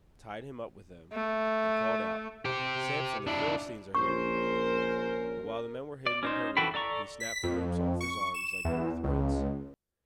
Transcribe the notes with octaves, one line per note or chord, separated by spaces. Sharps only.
A3
G4 C5
D4 E4
A#1 C#4 A#4 C5 C#6
D5
C#4 D#4 C5
E3 F#4 A4 G5 B5
A4 D5 A#5 C#6
B6
F2
C#6
E7
E2
C#2